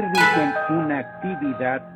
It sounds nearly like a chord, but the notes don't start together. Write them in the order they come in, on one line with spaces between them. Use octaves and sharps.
G#5 B4 A4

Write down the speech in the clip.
rigen una actividad